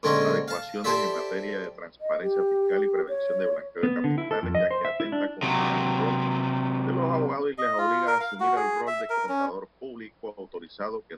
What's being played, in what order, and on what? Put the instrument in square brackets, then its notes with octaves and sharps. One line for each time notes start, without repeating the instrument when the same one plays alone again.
[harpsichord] A#2 D3 G#3 C4 C#4
F5 A5
E4 G4 A4 C5 D5 E5
[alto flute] D#5
G4
C#5
[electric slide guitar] B3
D3
E4
A4
F2
D#5
C5
E5
E4
D4
[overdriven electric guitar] C3 F#3
[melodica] D#5
F4
A#4
F5
F#4
G#4
E5
A#4
C#4